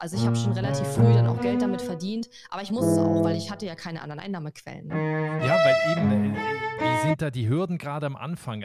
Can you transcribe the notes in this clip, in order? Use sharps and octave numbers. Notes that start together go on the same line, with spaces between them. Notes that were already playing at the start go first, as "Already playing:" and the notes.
A#2
C#3
A#2
B3
G#2 E3
D#3
E5
G#2
A4
D#4